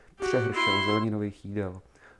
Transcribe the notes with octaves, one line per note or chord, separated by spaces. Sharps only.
F#4 G4
E4 C6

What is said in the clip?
přehršel zeleninových jídel,